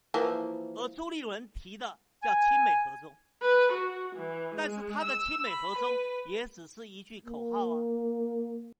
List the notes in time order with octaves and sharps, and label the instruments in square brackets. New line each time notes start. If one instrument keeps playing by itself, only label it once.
[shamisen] E3 F3 A#3
[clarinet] G#5
[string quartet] B4
F#4
E3
G#3
E6
B5
B4
[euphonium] A#3